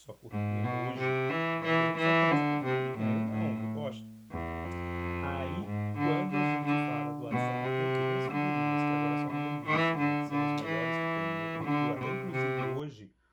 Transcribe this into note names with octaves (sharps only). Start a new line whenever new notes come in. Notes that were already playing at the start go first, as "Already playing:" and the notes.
G#2
B2
C3
E3
E3
E3
D3
C3
A2
A2
E2
F2
G#2
D3
D3
D3
B2
C3
D3
D3
E3
D3
D3
E3
D3
C3
C3